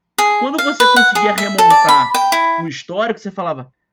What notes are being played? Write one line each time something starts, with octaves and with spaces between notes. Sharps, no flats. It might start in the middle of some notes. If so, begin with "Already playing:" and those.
G#4
F5
B4
F#5
G#4
E5
A4
D5
B5
G5
E4